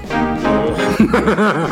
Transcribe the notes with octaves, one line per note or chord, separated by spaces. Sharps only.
D#3 A#3 D#4 G4
C#3 G#3 C4 D#4
C3 G3 C4 D#4 G#4